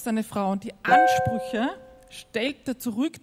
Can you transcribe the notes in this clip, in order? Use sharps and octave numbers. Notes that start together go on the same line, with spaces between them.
C5 F#5